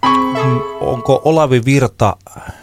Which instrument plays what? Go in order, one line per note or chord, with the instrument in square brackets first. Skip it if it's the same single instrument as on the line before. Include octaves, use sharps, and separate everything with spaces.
[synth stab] C4 G#4 [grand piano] B5 C#6
[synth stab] G#4 A4 E5